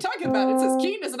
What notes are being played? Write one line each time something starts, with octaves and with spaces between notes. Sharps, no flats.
C4